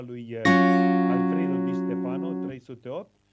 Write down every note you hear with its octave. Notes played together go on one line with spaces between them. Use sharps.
F#3 C#4 F4 C#6 A#6